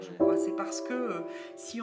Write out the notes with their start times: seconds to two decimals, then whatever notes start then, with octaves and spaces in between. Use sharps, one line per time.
0.20 E4 F4 G4 C#5 D5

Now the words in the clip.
je crois. C'est parce que euh, si